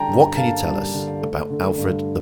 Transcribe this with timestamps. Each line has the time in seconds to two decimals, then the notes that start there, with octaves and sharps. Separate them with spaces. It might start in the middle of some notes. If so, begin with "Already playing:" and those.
Already playing: D3 G3 G5 A5 A#5
0.09 G2
0.36 A#3 F5 A5
0.65 G3
0.93 D3
1.22 A3
1.50 D3
1.78 G2